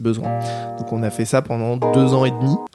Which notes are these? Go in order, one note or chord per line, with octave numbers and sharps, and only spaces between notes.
A#2 G3
G#3 B3 D#4 A#4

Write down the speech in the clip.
besoin. Donc on a fait ça pendant deux ans et demi.